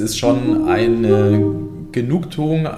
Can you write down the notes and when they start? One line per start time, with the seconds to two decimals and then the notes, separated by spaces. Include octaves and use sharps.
0.24 C#4
0.45 D#4
0.66 F4
0.87 F4
1.08 G4
1.28 D#4